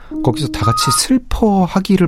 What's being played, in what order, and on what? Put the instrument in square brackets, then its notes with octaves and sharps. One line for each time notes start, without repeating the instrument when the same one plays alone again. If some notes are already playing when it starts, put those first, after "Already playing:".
[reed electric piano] D#4
[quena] D#6
[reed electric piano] A#5 F6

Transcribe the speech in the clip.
거기서 다 같이 슬퍼하기를